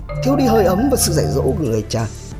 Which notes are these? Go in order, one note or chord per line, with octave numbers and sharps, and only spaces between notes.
D3 D5
F#5
E2
G5
A3 F#5
E2
D3
E2